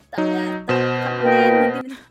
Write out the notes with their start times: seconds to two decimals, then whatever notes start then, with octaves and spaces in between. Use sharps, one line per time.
0.18 F#3 D#4
0.69 B2 C5 E7
1.22 A#3 B4 D#5 G5